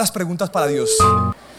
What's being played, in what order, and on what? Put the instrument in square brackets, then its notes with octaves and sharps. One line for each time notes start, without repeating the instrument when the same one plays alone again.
[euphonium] A4
[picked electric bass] F#2 A#2 [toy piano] C6 D#6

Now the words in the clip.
las preguntas para Dios.